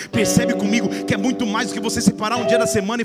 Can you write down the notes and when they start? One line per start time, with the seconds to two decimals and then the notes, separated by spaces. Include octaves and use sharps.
0.13 G2 F#3
2.36 G4 D#5 E5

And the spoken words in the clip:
Percebe comigo que é muito mais do que você separar um dia da semana e